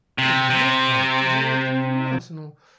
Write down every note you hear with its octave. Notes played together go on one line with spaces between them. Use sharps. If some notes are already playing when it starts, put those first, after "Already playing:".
C3
C3